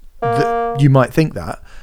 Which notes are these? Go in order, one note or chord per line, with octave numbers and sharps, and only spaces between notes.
A#3